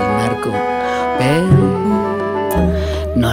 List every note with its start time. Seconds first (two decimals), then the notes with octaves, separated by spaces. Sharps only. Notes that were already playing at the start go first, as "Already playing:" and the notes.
Already playing: B3 C#5
0.08 G#4
0.22 G#5
0.37 G#4
0.52 B3 G#4
0.67 G#5
0.83 C#5
0.98 E4
1.14 D4
1.28 B4
1.44 F#4
1.59 B3
1.74 A4
1.89 E4
2.04 D5
2.19 E4
2.34 D4 A4
2.50 G#5